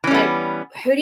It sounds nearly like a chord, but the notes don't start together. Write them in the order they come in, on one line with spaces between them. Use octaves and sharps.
E3 C#4 G3 B3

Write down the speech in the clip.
Like, who do